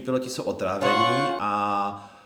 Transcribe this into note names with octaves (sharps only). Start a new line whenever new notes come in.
C#4 D#4 F4 F#5 C#6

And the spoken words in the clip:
piloti jsou otrávení a